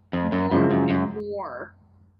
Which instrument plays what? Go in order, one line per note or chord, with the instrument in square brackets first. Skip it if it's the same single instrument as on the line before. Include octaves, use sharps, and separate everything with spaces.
[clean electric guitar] F2
F#2
[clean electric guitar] F#2 [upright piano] C#3 F3 G#3 C4 E4
[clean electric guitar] F#2
F#2